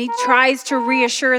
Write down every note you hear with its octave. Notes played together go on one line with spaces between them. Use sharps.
A#4
B4
A#4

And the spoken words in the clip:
he tries to reassure